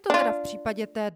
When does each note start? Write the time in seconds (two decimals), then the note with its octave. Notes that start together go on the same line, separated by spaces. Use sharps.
0.10 D4 F4